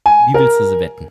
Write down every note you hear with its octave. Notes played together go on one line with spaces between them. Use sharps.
G#5
A#4